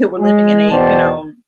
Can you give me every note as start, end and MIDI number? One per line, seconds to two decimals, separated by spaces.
0.19 0.69 56
0.70 1.11 40
0.70 1.11 47
0.70 1.11 72
0.70 1.11 74
0.70 1.11 79
0.70 1.11 81